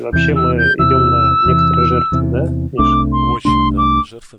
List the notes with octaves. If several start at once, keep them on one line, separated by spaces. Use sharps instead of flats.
E2 C3 E3 G6
E6
G6
E2 C3 E3 E6
E2 C3 E3
E2 C3 E3
C2 C3 A3 D4 D6
C6
C2 C3 A3 D4 C6
D6